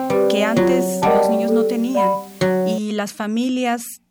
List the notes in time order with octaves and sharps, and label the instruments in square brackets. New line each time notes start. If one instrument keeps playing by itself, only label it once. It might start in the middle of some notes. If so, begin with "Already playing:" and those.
Already playing: [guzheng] C4
[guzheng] G3 [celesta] G4 B4
[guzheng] F#3 [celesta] F4
[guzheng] G3 [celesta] A#4 D#5 F#5 A5
[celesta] A4
D5 F#5 B5
[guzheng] F#3 [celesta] F#4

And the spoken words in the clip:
que antes los niños no tenían y las familias,